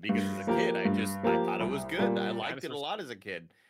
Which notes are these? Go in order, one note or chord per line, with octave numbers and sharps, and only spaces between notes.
G2
F3 A#3 G4 A#4
G2
F3 A#3 G4 A#4
C2
A#2 G3 A#3